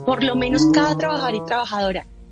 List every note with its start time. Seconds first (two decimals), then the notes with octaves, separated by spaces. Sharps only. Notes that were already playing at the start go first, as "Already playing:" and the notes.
Already playing: C#3
0.51 D4
0.56 D3 D#4
0.71 E3
0.86 D#3
1.00 E3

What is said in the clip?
Por lo menos cada trabajador y trabajadora